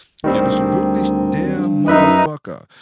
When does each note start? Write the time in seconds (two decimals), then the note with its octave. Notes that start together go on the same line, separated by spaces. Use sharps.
0.24 D2 D#3 G3 C4
1.55 G2
1.88 F#2 D#4 B4 E5